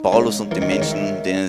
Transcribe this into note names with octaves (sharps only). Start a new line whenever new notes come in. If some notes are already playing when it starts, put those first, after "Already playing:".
Already playing: D#4
C#3 G#3
E3 A#4
D#3
C#3
D#3
E5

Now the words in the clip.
Paulus und die Menschen, denen